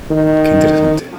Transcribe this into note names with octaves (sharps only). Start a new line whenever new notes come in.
D#3